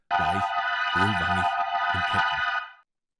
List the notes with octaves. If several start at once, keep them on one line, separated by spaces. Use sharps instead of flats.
F5 G5 A5 B5 D#6 F#6